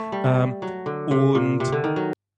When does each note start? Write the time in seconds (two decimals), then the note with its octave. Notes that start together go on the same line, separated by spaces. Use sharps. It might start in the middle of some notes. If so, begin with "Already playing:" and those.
Already playing: A3
0.12 G3
0.62 F#3
0.86 D3
1.11 C3
1.35 A#2
1.60 C3
1.72 D3
1.84 D#3
1.96 F#3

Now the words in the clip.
ähm, und